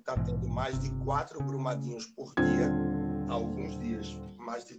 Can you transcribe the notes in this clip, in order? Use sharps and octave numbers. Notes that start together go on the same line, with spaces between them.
A#1 G#2 B2 E3
G1 C3
C#3
D#1 D3 C4 F4 G#6